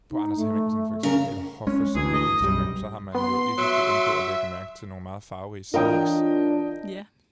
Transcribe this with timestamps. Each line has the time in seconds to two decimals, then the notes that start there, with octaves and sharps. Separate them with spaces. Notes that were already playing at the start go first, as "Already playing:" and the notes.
0.11 D#4
0.36 A3
1.03 C#3 A#4
1.67 G#3 C#4
1.95 D2 E3 G#4
2.13 D#5
2.41 B1 F#2 G3
3.15 B3 C6
3.58 F#3 E5
5.74 E3 D4 F4 A#4 C#5 D#5 G5 D#6